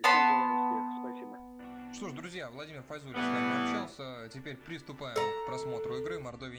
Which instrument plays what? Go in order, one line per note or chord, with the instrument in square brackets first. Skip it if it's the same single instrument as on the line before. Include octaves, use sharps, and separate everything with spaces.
[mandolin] B3 A5 B5 C6
[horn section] A2 E3 G3 B3
[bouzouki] A4 A#5